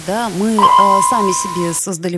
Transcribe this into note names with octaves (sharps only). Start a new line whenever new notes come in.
B5 C6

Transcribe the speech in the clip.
да. Мы э, сами себе создали